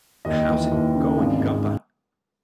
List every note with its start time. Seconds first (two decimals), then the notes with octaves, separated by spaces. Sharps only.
0.25 D#2 D#5
0.48 E3
0.71 D#2
0.95 C#3
1.18 G#1
1.41 G#2